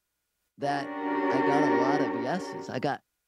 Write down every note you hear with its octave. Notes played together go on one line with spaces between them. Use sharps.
C#4 D4 F#4 G4 A#4